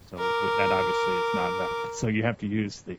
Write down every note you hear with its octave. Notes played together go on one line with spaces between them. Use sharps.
A#4 D6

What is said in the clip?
So that obviously is not valid. So you have to use the